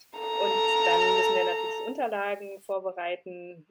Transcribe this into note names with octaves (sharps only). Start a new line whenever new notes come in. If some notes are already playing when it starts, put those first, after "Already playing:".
A4 A#5